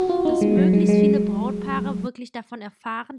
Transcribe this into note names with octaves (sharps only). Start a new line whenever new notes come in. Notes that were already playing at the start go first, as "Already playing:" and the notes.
Already playing: F#4
F4
D#4
G#3
F#3
G#3
G#3